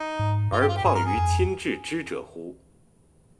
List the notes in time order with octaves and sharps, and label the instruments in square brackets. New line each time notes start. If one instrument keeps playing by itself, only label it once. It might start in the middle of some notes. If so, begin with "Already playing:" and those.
Already playing: [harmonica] D#4
[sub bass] G#2
[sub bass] G2 [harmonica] F4
[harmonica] G4
F4
G4
[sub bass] G2 [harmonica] G#4
[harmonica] A#4
G#4
[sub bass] F2